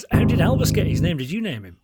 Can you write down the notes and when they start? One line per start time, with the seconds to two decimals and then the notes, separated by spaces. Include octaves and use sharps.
0.13 G#1 D#2 G#2 C3